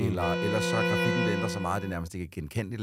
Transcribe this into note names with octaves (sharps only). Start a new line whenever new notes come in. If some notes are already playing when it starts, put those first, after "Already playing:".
F3 B4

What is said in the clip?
eller, eller så er grafikken blevet ændret så meget, at det nærmest ikke er genkendeligt